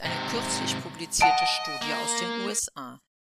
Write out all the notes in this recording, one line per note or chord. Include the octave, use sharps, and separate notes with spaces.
G#2 C3
D#5 F#5 A5 D7
A#3